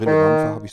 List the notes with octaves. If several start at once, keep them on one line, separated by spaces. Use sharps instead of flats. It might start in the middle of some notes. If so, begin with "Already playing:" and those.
D#3